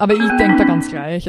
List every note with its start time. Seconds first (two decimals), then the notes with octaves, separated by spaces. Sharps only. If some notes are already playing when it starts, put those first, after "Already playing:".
0.10 G#4
0.20 C4
0.30 B3
0.40 D#4
0.49 C#4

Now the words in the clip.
Aber ich denke da ganz gleich.